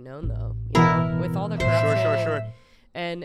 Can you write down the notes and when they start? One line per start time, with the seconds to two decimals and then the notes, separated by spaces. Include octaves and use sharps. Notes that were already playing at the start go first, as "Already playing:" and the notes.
0.23 A1
0.75 B2 E3 B3 E4 A#4
1.60 A2 F#3 C5 E5